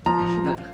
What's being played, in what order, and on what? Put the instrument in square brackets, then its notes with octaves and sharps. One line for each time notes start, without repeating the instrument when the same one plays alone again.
[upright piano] F3 A#5